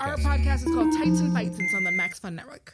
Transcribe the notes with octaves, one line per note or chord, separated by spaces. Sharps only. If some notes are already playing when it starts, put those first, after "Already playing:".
D2
E4
D#4
F3
C7